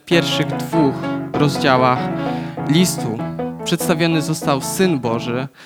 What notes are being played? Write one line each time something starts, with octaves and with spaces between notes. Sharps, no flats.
E2 C#3 E3 C#4
C#4 C#5
B3 B4
F#2 C#3 E3 A3 A4
C#4 C#5
F#2 C#3 E3 B3 B4
B3 B4
A3 A4
E2 C#3 E3 F#3 F#4
E4
C#4
B3
E2 C#3 E3 B3
A3
B3
E2 E3 E4
B3 B4
A3 A4
E2 E3 B3 B4
C#4 C#5
E2 C#3 E3 B3 B4
A3 A4
E3 E4
E2 C#3 E3 A3 A4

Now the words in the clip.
pierwszych dwóch rozdziałach listu. Przedstawiony został Syn Boży,